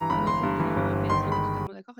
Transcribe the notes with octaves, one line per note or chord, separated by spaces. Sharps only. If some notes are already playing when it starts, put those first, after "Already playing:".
Already playing: G2 E3 A#5
G1 B5
G1 C6
G2
E3
G1
G1
D#3 C6
G#3
B5